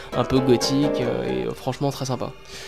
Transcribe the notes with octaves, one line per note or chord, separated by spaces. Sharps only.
E4 F#4 B4 D#5
A3 C4 C#4 E4
G3 F4 A#4 C5 C#5
G#3 A#3 C4 D4
B4 C#5
G3 G#5